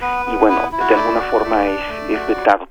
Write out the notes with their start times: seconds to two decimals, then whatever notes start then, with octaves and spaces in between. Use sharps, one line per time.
0.01 B3 B4
0.26 B3
0.49 E4 B4
0.72 E4
0.80 F#4
0.95 A3 D5
1.19 F#4
1.43 A3
1.66 D4
1.89 A3
2.13 F#4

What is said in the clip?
y bueno, de alguna forma es es vetado.